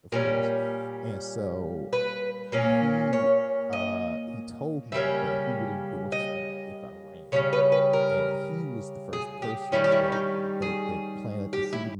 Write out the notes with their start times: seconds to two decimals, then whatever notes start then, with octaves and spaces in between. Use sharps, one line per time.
0.12 A#2 G3 C#4 A#4
1.93 B4
2.52 A#2 A#3 C#4
3.13 C#5
3.73 D#5
4.92 C#3 G3 A#3 C#4 E5
6.12 D#5
7.32 C#3 G3 C#4 C#5
7.53 B4
7.72 B4
7.93 A#4
9.13 G#4
9.42 G4
9.72 D#3 G3 C#4 E4
9.84 G4
9.92 E4
10.12 D#4
10.62 G#4
11.53 G4
11.73 E4